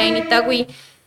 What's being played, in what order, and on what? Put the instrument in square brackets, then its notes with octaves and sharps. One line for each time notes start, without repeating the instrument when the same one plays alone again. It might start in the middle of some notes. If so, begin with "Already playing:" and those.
Already playing: [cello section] E4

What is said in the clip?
hay en Itagüí,